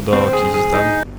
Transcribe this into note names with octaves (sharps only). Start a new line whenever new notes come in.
C4
G#4
G#4
D#4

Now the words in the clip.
do Aokiji, tá?